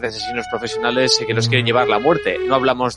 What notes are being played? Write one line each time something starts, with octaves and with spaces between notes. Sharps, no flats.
F#5
A4
A#2
G#4
F#4